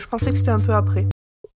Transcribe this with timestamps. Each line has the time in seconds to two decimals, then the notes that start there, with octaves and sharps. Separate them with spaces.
0.22 G2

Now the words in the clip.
Je pensais que c'était un peu après.